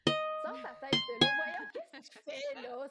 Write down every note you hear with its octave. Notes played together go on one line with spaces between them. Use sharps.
D#5
C6
G#5